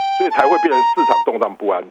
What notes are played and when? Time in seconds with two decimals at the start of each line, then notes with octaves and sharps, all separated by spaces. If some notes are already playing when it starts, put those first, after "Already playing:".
Already playing: G5
0.31 A5
0.35 G#5
0.71 A#5
0.97 A#5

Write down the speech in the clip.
所以才会变成市场动荡不安。